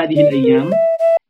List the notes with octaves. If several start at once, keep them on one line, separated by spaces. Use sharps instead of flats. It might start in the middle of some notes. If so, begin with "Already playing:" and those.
D5
C5
A#4
C5
E5
E5